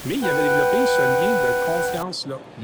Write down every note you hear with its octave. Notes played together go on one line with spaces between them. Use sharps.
B4 F#5 G5